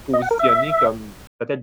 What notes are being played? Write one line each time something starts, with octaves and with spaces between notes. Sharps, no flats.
D#5
F#5
A#4
E5